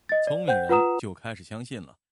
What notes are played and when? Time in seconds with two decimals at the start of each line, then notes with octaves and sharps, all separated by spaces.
0.09 D#5 A6
0.27 D5
0.48 C5 F#5 G5 G6
0.69 F4 B4 F#5 A#5 D#6 E7